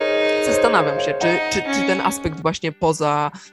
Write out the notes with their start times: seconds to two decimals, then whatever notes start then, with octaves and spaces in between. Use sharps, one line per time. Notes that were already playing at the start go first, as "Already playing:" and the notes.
Already playing: D#4 G#4 A#4 C5 C#5
0.47 C#5
0.51 C5 D#5
0.75 C#5 F5
0.97 C#5 F5
1.21 D#4 D#5 F#5
1.67 C#4